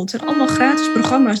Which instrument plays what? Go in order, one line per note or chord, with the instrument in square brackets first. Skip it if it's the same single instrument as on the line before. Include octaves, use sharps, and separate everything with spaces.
[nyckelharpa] D#4 D#5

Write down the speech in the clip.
Het zijn allemaal gratis programma's.